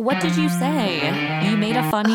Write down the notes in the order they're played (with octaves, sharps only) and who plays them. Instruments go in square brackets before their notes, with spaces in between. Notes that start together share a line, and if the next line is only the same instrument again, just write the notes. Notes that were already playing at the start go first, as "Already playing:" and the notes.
[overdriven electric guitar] F#3
F3
C3
C#3
D3
D#3
E3
D#3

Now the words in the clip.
what did you say? You made a funny